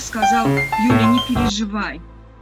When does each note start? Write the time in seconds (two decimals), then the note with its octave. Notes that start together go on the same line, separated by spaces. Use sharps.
0.22 G5
0.45 C#3
0.57 C7
0.72 A5
0.90 A2
1.04 C6
1.18 G7
1.35 G1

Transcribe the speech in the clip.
сказал, Юля, не переживай.